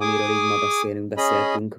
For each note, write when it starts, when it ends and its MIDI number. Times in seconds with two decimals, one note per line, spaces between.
0.01 0.82 68
0.01 0.82 80
0.01 0.82 86
0.01 0.82 87
1.17 1.56 61
1.17 1.56 68
1.17 1.56 75
1.17 1.56 83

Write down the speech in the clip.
amiről így ma beszélünk, beszéltünk,